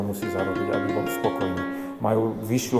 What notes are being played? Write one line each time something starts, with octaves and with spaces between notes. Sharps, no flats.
F4
C#4
F4
C#4
F4
A#4
C#4
C#4
C#4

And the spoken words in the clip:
musí zarobiť, aby bol spokojný. Majú vyššiu